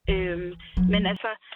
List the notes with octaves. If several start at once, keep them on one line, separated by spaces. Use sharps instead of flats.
E3
F#3
G#3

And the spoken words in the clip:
Øhm, men altså,